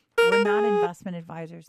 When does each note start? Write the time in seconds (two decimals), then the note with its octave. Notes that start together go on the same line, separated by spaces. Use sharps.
0.18 A#4
0.32 A#4
0.45 G#4